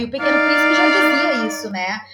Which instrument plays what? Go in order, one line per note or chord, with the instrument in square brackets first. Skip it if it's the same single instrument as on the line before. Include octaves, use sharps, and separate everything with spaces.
[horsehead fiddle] D#4 D5 [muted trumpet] F5